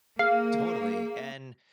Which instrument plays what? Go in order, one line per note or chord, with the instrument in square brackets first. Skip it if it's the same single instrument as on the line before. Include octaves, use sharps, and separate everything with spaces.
[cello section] A#3 [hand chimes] G#4 [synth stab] F5